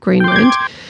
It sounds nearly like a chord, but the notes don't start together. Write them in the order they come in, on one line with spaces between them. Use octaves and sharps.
G5 C6 D6 G6 G#6